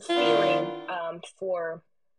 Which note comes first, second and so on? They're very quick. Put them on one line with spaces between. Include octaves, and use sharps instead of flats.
F4 B3 D4 E4 D#3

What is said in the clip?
feeling um, for